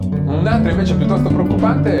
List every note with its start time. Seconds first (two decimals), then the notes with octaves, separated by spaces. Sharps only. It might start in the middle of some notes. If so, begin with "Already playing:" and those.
Already playing: F#2 B3
0.12 D3
0.32 D3
0.51 E2 A3
0.71 E2 F#3
0.90 D3 F#3
1.04 A3
1.10 D3
1.16 B3
1.30 F#2 D4
1.45 D4
1.50 F#2
1.61 D4
1.69 D3
1.77 D4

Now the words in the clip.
Un'altra invece piuttosto preoccupante